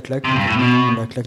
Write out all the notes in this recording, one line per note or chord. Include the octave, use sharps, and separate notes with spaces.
C3
G2
A2
B2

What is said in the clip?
claque. En fait, maintenant, la claque